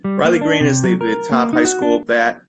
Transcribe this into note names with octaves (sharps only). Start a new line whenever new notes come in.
G3
A#3
D4
C3
F#3
A#4
A#3
D#4
F#4
D4